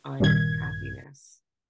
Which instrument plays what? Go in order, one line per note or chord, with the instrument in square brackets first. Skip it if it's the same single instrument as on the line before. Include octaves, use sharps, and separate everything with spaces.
[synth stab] A#1 G2 D#3 G#6